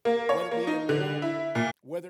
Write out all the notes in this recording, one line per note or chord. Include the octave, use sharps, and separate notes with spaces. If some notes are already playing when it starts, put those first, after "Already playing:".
A#3
C#5
A#3
D#4
D3
E4
A#2